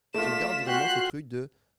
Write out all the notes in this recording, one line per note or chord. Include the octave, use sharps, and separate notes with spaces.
A3 F4 D5 B6 E7
F#4 G5 C6 F#6